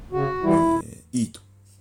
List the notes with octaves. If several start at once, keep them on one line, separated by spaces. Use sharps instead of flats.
C#3 F#4
E3 G3 E4